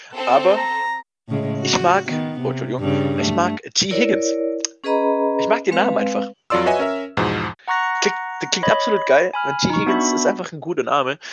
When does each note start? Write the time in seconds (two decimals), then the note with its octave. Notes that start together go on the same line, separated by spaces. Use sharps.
0.14 C4 A4
0.57 A#5
1.29 A2 C#3 G#3
1.61 F#4
2.06 D#3 B3
2.41 C3
2.80 G2 C#3
3.22 A3
3.91 E4 A#4 C#5 D5
4.84 C#4 G#4 B4 D#5 A#5 B5
5.71 G#3 C4 B4 F5
6.50 F2 F#3 F4 D5 C6 E6
6.66 F#4 B4 C#5 D#5 E5 G#5
6.79 C#4 A#4 E5
7.17 E2 G#2 B2 F3
7.68 F#5 A#5 C#6 F#6 A#6
8.63 C#5 D#5 B5
9.34 G#5 B5 F6
9.70 D#4 C#6
9.86 B3 D4 F#4 E5 B5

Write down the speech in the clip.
Aber ich mag, oh Entschuldigung, ich mag T. Higgins. Ich mag den Namen einfach. Klingt, klingt absolut geil. Weil T. Higgins ist einfach ein guter Name.